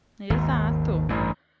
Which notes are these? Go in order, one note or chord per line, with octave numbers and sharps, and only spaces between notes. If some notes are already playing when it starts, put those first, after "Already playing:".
G#1 D#2
A1 G2 E3